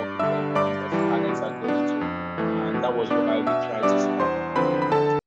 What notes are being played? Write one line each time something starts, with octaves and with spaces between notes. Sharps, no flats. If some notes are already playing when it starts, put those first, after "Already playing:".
Already playing: G2 D5 D6
D3 G3 D4 E5 E6
G2 D5 D6
E3 G3
B2
B3 D4
F2
E3 A3
B2
B3 D4 D5 D6
B2 E5 E6
G3 B3 D4 D5 D6
E2 C5 C6
D3 F3 C4 B4 B5
B5
D3 A4 A5